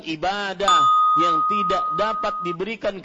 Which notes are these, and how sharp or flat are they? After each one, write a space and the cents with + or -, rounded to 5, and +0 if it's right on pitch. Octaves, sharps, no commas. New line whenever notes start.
C6 +0 D#6 +0